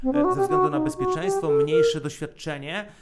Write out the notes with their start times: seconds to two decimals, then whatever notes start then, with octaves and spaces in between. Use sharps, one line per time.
0.03 C4
0.13 D4
0.24 F#4
0.37 G4
0.49 F#4
0.73 D#4
0.98 F#4
1.22 G4
1.46 A4
1.70 A#4